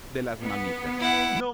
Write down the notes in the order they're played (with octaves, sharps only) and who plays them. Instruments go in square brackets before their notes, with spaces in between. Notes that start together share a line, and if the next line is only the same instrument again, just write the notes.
[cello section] B3
[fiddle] E4 F#5